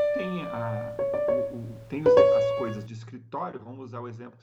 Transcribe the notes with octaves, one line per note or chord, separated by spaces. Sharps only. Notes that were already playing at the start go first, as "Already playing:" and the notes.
Already playing: D5
C#5
D5
C#5
B4
C#5